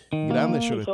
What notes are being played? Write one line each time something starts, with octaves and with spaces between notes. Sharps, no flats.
D#3
A#3